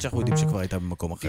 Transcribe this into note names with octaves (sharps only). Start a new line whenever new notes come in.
F#2
B2
D#3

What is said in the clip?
שאנחנו יודעים שכבר הייתה במקום אחר.